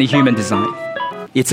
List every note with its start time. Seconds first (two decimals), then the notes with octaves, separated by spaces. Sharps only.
0.13 D5 E5 B5 C#6 D#6
0.27 F#4 C5
0.52 F4 A4 A#5 D6
0.73 E5
0.96 C#5 B5
1.11 F#3 G#4 E5